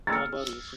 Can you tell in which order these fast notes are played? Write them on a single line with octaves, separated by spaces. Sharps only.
A6 E6 C#7 F6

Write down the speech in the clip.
Eu adoro isso.